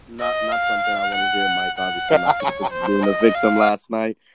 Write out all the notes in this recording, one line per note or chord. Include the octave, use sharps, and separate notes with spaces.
D#5
F5
F#5
F#5
F5
C#5
C5
D#5
F5